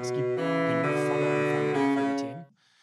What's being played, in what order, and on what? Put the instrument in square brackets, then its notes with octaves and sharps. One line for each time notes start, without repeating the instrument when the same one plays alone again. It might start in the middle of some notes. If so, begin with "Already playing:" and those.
Already playing: [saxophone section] B2
C#3 E3
B2 D3
C#3
C#3